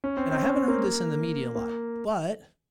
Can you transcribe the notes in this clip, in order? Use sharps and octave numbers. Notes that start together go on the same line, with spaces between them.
C#4
C4
C4
C#4
C4
A#3
A#3